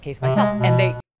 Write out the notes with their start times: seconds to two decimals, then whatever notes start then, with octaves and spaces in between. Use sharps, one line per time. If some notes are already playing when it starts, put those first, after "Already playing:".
0.23 C3
0.36 G#3
0.59 B2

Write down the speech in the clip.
case myself? And they